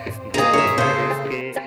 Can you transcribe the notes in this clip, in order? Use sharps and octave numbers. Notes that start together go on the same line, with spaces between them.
G#3 A#3 G#4 A#5
A#4 C#5 E5
C#3 A4 C5